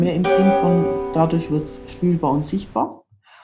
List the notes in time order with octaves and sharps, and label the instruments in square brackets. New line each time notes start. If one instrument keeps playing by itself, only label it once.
[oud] B3 C#4 G4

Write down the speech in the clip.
mehr im Sinn von, dadurch wird es fühlbar und sichtbar.